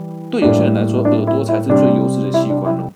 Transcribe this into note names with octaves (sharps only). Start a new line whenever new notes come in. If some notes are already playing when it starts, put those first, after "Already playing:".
Already playing: E3 G3
A2 G3 A#3 D4
D4
E4
E4
C3 G3 C4 D4
E4
D4
E4